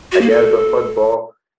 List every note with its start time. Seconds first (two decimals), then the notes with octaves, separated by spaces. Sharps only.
0.12 F#4
0.21 A#3
0.30 A4